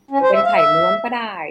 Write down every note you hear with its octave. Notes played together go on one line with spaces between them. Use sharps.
C#4
C5
E5
F5
E5